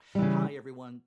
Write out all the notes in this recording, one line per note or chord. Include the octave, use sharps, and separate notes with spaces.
C#3 E3 G3